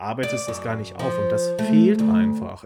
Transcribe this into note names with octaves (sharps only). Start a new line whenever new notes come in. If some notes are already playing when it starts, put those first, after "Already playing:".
D5
F#2
F3
A3
D2